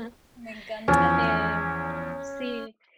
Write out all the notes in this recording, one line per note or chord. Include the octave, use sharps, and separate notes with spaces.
E2 E3 F3 C#4